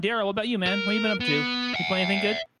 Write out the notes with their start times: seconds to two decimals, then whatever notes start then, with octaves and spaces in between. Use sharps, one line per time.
0.66 A#4
1.20 B3
1.75 E5 F#5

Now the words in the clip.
Daryl, what about you, man? What have you been up to? You play anything good?